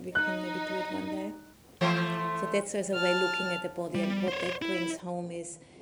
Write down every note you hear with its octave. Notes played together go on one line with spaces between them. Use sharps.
D#4 F#6
E3 A3 C5
A5 F6
G3
C5 C#5
E4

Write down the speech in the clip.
We can maybe do it one day. So that's also a way looking at the body, and what that brings home is